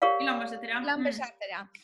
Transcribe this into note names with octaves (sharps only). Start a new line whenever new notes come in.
G4 A#4 C#5 D5 F5